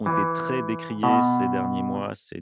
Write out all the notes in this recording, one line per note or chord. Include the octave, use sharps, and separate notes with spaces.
E3
B2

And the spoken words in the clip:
ont été très décriés ces derniers mois, ces